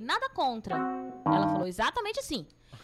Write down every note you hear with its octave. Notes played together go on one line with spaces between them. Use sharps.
C4 F#4
G2 D#3